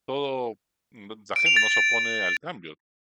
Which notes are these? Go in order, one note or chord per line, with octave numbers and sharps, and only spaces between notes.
D7
F7
A6